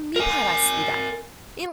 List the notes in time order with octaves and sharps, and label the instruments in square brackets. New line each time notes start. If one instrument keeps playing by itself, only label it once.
[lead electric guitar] A#4 G#5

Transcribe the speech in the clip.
میپرستیدن. این